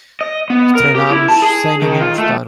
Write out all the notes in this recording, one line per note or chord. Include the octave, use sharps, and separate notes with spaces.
D#5
B3
A#4
G4
E4
A5
G#4
D#3
F4
A3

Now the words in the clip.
e treinámos sem ninguém gostar.